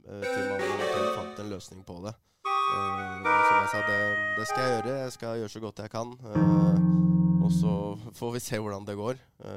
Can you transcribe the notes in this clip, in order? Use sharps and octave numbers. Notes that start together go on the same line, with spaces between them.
C4 B4 G5 C#7
F#3 G4 G#4 C#5 A#6
A3 F#4 C5 D5
D#6
G4 C#6 D#6
F#5
D#4 A#4 B4 D6
D#5
G#4 G5
F2 D#3